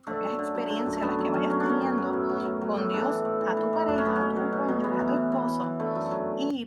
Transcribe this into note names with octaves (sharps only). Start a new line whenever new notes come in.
D3 A3
F#2
D3
F#2
D3
F#2
A3
F#2 B3
F#3
F#2 C#4
F#3 C#4
D4
F#2 C#4
F#2
F#3
A2
F#3
F#3
F#3
A2
E3 D4
E3
A2
E3
E3
A2
F#3 D4
C#4
F#3 B3
C#4
B2
F#3
B2
F#3
E3 B3
E3
E3
E3
E3
E3
D3 A3
F#2
F#3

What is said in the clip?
propias experiencias, las que vayas teniendo con Dios, a tu pareja, a tu cónyuge, a tu esposo. Y